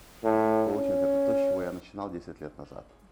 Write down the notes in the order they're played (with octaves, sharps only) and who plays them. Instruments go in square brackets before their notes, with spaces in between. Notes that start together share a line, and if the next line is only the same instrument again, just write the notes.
[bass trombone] A2
C#4